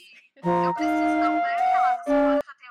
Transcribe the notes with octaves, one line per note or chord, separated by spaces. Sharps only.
F3 A#5
D#4 F5
F#5
C#4 D5